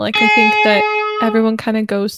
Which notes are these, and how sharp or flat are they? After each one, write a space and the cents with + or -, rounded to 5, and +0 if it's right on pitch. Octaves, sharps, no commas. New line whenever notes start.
G#4 +35